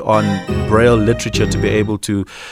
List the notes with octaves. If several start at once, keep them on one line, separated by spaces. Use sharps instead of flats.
D#3 C4 G5 B5 A6 A#6
E2 C3 G#3 F#4 D#5 E7
E2 G2
A#1 D#5
G1 G2 C#3 E3 G4 A#6